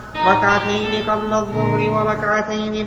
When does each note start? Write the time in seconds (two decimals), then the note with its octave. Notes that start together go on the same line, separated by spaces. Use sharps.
0.14 A2 D#4
0.48 G4
0.82 A#2 A4
1.49 A#2 D3 A#4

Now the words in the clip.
ركعتين قبل الظهر وركعتين